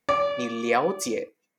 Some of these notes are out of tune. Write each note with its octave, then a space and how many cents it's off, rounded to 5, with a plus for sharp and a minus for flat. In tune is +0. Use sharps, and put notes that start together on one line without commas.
D5 -45 D6 +0